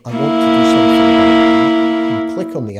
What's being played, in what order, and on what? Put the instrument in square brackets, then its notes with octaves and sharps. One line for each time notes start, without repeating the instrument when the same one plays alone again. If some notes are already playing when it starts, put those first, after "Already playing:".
[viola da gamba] A#3 E4